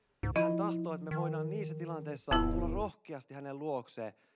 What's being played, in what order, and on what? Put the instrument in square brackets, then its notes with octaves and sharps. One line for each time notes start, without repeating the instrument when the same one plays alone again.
[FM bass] C#2 [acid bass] G#2
[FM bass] F3 [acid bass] E4 [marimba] D#5
[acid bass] D#3
[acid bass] D1 [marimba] F2 E4 [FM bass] B3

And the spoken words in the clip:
Ja hän tahtoo, että me voidaan niissä tilanteissa tulla rohkeasti hänen luokseen.